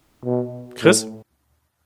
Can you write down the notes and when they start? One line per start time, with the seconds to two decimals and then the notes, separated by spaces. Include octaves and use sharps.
0.25 B2
0.83 A2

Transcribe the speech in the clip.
Chris?